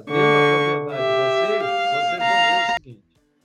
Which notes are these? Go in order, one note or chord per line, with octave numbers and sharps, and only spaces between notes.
D3 C#6
G4 E5
F5
F5 A#5